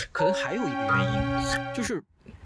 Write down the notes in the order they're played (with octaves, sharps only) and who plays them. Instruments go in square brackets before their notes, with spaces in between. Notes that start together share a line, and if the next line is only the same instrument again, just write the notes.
[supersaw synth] C#4 G5 [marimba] C#5 A5 A#5
[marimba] B2 D#6 F6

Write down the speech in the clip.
可能还有一个原因，就是